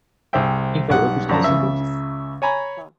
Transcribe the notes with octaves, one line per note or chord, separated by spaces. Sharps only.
C2 G#4 C5 E5 G5
B1 G3 F#5
F#2 F3 D5 A5 A#5
C#2 C#3 E5
C#5 G#5 A#5 B5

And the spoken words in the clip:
Então, eu costumo sempre. Gente... Fala.